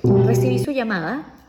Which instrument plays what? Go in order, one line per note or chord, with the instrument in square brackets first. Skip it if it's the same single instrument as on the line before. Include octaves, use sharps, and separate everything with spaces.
[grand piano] B2 G3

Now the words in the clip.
recibí su llamada,